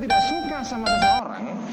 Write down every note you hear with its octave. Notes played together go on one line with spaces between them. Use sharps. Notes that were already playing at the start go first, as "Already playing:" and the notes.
G5
F5
G5